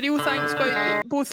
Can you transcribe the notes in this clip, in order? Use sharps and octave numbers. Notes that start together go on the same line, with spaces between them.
D3
D3
D3
G#3